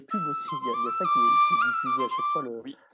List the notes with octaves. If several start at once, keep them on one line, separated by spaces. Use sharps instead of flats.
E6
C6
C6
D6
E6
D6
F6
E6
D6
C6
C6
D6